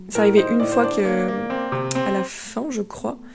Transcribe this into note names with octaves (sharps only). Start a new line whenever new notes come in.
A2 A#4
D#4 C5
A2 D5
C5
D4 D5
A#3
A#3
C4
C3
C4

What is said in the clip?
Ça arrivait une fois que, à la fin, je crois,